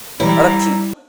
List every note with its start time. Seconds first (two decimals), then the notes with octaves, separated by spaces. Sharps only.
0.20 B2 E3 F#3 G3 E4 A#5